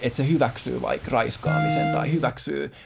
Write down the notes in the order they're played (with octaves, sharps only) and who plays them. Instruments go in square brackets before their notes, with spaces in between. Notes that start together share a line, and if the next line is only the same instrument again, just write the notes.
[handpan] D#3 [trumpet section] F5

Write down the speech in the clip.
että se hyväksyy vaikka raiskaamisen tai hyväksyy